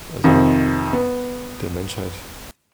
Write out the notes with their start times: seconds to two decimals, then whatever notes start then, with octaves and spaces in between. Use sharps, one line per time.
0.24 F2 C3 D#3
0.93 B3